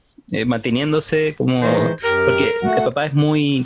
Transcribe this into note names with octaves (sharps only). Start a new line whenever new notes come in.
G#2 D#3 E3 C5
F#2 G4 A#4
A3 F#4 F#5